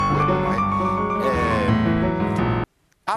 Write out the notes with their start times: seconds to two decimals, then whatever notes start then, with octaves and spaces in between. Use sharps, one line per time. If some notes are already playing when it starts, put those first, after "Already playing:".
Already playing: G1 C#6
0.10 D3
0.20 D6
0.28 F#3
0.45 G2 C#6
0.58 G2 D6
0.72 C#6
0.80 F#3
0.85 D6
0.97 G#3 C#6
1.10 D6
1.15 G#3
1.24 C#6
1.33 E2
1.39 C#6
1.50 A2 C6
1.68 A2
1.86 E3
2.02 F#3
2.20 G#2
2.38 A#1